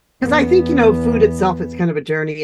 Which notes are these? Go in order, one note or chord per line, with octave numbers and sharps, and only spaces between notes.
E2 B3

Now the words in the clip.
Because I think you know food itself it's kind of a journey.